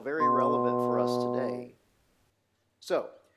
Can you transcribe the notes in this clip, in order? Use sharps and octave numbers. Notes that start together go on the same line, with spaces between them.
B2 C6